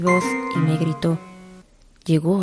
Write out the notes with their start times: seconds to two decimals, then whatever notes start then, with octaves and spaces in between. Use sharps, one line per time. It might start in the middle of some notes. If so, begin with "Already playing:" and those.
0.07 A#2 G3 C6 C7
0.22 B3 C4 A#4
0.54 C#3 G#3 A#3
1.10 F#3